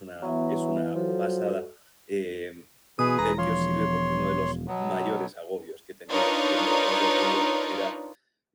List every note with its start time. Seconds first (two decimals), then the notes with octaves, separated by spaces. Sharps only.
0.22 E3 F#3 B3 E5
0.95 F3 F#3 F#4 A4
2.99 B2 E3 G#4 B4 D#6
3.19 E1 A#5
3.38 F3 C#5 C6
4.68 B2 F#3 B3
6.10 D4 D#4 F4 A#4 B4 C#5